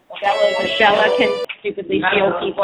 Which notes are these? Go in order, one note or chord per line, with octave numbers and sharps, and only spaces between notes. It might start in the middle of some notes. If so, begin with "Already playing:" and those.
C#5 E5
B4 D5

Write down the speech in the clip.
Bella's a Bella shield. can stupidly heal those people.